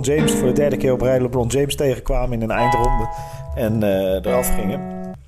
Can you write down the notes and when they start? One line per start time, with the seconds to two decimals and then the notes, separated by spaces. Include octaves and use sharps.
0.18 G#3 A#3 D4
2.57 B4 E5 G#5 B5
4.26 F#3 A4 E5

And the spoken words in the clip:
James voor de derde keer op rij LeBron James tegenkwamen in een eindronde. En eh, eraf gingen.